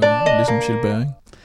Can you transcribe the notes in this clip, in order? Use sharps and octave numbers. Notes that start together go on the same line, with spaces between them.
D4 D5
D#5
A#3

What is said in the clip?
Og, og ligesom Gilbert, ikke?